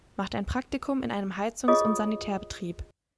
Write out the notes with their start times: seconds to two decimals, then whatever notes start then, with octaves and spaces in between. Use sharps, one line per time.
1.68 F4 G#4 C#5 D#5 D#6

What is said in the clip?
macht ein Praktikum in einem Heizungs- und Sanitärbetrieb.